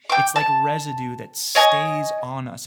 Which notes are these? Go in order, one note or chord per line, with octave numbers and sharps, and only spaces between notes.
G5 D6
A5
C#5 D#5 G#5